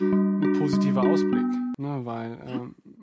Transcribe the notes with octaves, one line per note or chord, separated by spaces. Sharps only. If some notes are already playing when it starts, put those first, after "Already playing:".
Already playing: G3 D4 F#4
G3
D4 F#4
G3
D4 F#4
B3